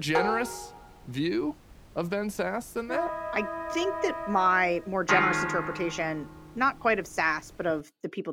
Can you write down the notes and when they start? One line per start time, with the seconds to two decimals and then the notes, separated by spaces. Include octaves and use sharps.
0.15 F#3 G#4 A#4
2.89 E4 D#5
5.09 D#3 F3 G#3 C#4 F4